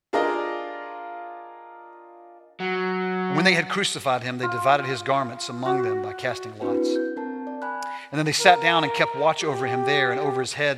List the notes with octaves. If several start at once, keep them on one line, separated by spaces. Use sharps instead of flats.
D4 F4 G#4 A#4 D5 D#5
F#3
F4
F#4
C4 D4 E4 F#4 B4
G6
C4 A#4 A5
D5
G#5 B5 F#6
A#4
G4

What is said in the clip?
And when they had crucified him, they divided his garments among them by casting lots. And then they sat down and kept watch over him there, and over his head